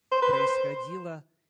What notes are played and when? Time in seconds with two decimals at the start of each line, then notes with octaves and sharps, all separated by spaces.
0.12 C5
0.22 B4
0.32 C5